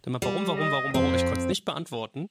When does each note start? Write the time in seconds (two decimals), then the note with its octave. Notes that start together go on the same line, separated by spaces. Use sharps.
0.22 G3
0.57 D#5
0.94 F2 C4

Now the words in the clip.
Dann mal, warum, warum, warum, warum? Ich konnte es nicht beantworten.